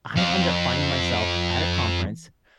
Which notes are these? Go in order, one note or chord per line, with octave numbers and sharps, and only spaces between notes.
F2 F5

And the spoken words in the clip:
I ended up finding myself at a conference